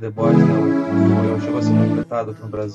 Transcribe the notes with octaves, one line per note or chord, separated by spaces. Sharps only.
C#3 E3 G#3 B3 E4 G#4
C#4 E4
G#2 F#3 A3
D4
A2 E3 A3